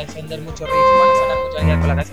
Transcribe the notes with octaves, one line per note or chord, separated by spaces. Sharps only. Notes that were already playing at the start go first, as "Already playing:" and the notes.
C5
E2